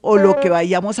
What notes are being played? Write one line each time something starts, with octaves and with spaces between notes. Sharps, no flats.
D4
C#4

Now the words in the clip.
o lo que vayamos